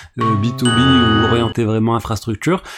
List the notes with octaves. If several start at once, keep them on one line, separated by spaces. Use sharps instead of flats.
C3 C#6
F2 B2 D#4 F#4 G#4 F#7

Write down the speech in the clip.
B2B euh, ou orientée vraiment infrastructure,